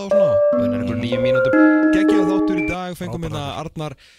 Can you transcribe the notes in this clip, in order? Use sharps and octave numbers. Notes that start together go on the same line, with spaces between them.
D5
B3
C5
F6
D#4
D#4
G#4
D#4
D7